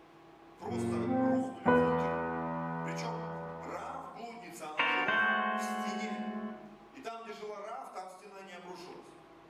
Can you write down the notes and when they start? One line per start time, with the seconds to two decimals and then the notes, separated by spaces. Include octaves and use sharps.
0.63 F#2 A#2
1.05 C4
1.66 E2 B4
4.79 B3 D4 A#4 C5 C#5
5.08 G#3 A3 F#4 C5 G6